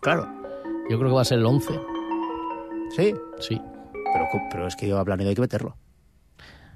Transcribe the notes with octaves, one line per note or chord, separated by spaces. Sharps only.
G4 D#6
C#4
C#5
E4
G4
C#4
C#5
E4
C#5 C#6
E4
C#6
E4 A#5
B5
A#4
C#5 A#5
E4
E4
A#4
C#5
C#4
C#4
G#4
G5
C#5 G#5
C#4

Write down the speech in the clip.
Claro. Yo creo que va a ser el 11. ¿Sí? Sí. Pero, pero es que yo a Planedo hay que meterlo.